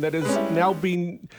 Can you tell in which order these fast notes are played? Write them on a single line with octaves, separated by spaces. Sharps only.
B4 G#3 C#4 G3 E4